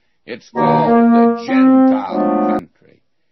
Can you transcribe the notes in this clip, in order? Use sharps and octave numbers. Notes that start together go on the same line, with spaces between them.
G2 B2 D#3 A#3 D#4 A#5
A#3
C4
F3 F#3 G#3 A3 B3 D4